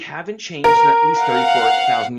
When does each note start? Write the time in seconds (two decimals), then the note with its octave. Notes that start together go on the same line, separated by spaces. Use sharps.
0.64 A#4
1.18 F5 F#5